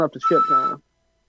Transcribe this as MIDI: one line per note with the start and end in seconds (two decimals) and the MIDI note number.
0.24 0.68 88